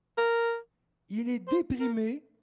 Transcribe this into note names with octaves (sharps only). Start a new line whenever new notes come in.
A#4
C5
A#4